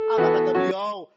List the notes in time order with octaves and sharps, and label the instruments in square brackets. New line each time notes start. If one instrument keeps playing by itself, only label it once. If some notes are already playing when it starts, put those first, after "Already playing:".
Already playing: [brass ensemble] A4
[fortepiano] E3 B3 F#4
F#3 C#4 F#4